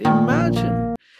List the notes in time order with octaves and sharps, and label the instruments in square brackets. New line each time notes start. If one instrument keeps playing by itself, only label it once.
[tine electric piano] A#2 [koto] D#3
[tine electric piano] A#1
A#3